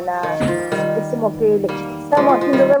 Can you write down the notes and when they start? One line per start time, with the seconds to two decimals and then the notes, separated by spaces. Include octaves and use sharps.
0.23 D#3
0.48 F3
0.72 D#3 G3
1.69 G3 A#3
2.17 F3 G#3
2.29 F3
2.41 F3
2.53 D#3 G3